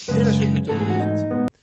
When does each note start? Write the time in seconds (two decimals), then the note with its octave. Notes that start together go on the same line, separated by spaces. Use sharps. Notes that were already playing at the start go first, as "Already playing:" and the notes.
0.08 F#2 C#3 G#3 B4
0.69 G#2 E3 A3 A4
0.80 G#4
0.90 F#4
0.95 C#4
1.00 D#4
1.31 A2 G#3 B3